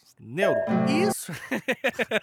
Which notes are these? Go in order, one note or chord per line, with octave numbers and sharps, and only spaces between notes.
D5 E5
A2 C3 F#3